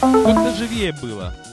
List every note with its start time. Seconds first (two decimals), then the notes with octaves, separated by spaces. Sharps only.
0.03 C4
0.14 A4
0.25 A3
0.37 E4